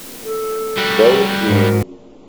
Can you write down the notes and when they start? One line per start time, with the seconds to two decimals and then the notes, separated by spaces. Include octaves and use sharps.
0.24 A4
0.77 G3 F#4
1.48 G#2 A#4